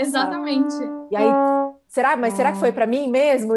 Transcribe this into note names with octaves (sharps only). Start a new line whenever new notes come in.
D4
C#4
G3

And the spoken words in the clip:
Exatamente. E aí, será, mas será que foi para mim mesmo?